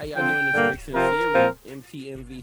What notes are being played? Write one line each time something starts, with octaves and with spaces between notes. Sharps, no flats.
D3 F3 C4 G5
G2 D3 A#3
C3 F3 C4 A#4
A#2 F3 C4